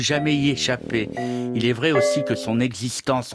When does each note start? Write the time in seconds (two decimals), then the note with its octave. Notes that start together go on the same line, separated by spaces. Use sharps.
0.16 D#2 F5
0.78 D#1
1.17 B2 F5
1.95 C4 G#4 D5 F#5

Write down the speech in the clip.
jamais y échapper. Il est vrai aussi que son existence